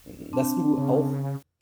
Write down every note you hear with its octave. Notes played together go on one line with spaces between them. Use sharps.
C4 D4 A5
C#3